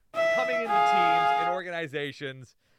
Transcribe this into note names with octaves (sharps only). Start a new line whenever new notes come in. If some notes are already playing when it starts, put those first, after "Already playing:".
E5
G#4 F5